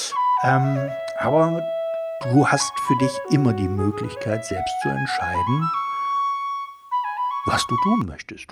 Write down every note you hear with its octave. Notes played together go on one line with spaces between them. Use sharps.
C#6
B5
F#5
E5
C#5
E5
E5
C#5
F#5
G#5
C#6
C#6
B5
C#5
C#5
F#4
G#4
G#4
B4
C#5
E5
F#5
G#5
G#5
F#5
G#5
B5
C#6
E6
C#6
B5
G#5
B5
C#6
C#6
C#6
B5
C#6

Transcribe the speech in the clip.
Ähm, aber du hast für dich immer die Möglichkeit, selbst zu entscheiden, was du tun möchtest.